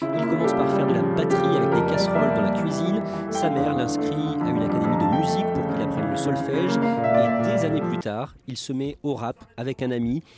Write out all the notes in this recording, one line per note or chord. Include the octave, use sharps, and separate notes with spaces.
C#3 E4
E4
A#3
E4
C#3 F4
A4
G3 G4
C#3
G3
F3
C#3
A3
C#3 G4
C#3
A3
F2 A#4
G3
D5
G3
D5
A#3 E5
G3
G3
E3
E3
E3
E3
E3
A3
G5
D3 F5
E2
E2
D3
A3
D3
D3
F2
G3
F2
F2
A#5
F2 A5
A3 G5
A3
A3
C#3
C#3
C#3
E3 F5
C#3
C#3
C#3
C#3
A#3
A#3 F5
F5
A#2
E5
A#2 D5
A#2 E5
A#2
G3
A3
F3